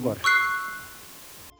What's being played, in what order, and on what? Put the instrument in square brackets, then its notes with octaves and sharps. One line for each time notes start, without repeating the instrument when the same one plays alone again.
[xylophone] C#6 E6 F#6 C7